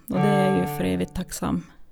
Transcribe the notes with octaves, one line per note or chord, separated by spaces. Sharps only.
D3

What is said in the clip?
Och det är jag ju för evigt tacksam.